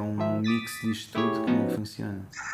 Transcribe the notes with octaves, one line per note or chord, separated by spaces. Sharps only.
D#3 F3 E5
D6 D#6 A6 B6
A3 E4 G4 G#4 C#5
F3 B3 C#4 D#4 F#4